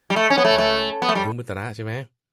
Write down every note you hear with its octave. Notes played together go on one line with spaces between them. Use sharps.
G3
A3
C#4
B3
A3
A3
B3
A3
G3